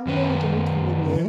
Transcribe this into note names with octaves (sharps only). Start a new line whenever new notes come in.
F#2 D#3 B4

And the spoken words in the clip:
muito, muito comigo mesmo.